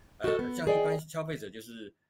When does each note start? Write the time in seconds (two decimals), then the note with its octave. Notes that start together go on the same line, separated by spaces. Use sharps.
0.24 F#4 A4
0.39 B3
0.67 G#4 D5 D#5 G5